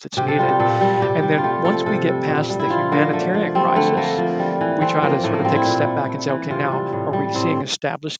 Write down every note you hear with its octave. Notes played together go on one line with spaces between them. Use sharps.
C3 G4
A4
G3 F4
G4
A#2 A4
G3
C3 G4
G3
F4
A3 G4
F3 A4
C3 A4
G3
A#2
G3
E4
F3 F4
D3 A#3
A3
F3
G3 C4
D3 A3
A3 A#3
F3
G3
E3
A3 C4
F3 A#3
A2 A3
A#3
G3 C4
E4
A#2
A3
A3
E3
C3 F4
G3
A2
G3
A2 C4